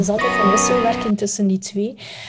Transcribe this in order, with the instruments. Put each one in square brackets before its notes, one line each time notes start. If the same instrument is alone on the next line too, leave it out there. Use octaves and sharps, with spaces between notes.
[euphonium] F#2 [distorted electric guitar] B3 D#4 [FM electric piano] C#6 A#6 [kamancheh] D#6